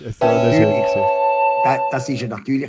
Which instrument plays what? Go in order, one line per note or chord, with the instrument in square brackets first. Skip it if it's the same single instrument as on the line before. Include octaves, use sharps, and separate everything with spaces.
[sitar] C#4 [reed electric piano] B4 E5 G5 [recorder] A5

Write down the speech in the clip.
ist so eine schöne Geschichte. Das ist natürlich